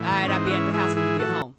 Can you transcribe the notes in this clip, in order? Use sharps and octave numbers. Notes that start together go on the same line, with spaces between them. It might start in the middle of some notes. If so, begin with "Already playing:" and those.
Already playing: A2 E3
C#4
G#2 E3 C4 D#4
F#4
C#4 E4
E4 G#4
E4 G#4
A2 E3 F#4 A4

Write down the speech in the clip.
All right, I'll be at the house when you get home.